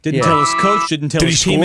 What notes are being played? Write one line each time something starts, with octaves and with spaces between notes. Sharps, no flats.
B5 D6 E6